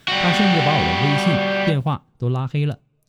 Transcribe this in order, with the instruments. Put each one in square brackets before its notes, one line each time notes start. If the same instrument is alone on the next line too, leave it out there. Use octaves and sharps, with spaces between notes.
[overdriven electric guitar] G3 F#4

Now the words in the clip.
他甚至把我的微信、电话都拉黑了。